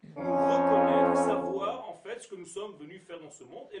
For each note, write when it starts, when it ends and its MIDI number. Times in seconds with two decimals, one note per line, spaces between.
0.18 1.77 41
0.18 1.77 61